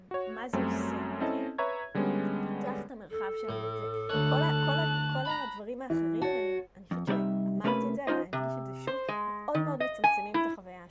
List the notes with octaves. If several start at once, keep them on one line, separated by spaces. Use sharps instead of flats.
F#4 C#5
F#2 G3 A3 C4
C4 C#4 E4 A4 D#5 A5
B4 C#5 E5 A#5 C#6 G#6
D3 G3 G#3 B3 C#4
A4
A2
D2 C#5 A5 F#6
A#5 B5
E3
F#4 C#5 A5
F2
C3 G3 D#4 D5 E5
C3 A3 A#3 C#4 B4 B5
C#4 D#4 F4 C5 D#5
C3
C5
G#3
D#3
D#5
G#5
E4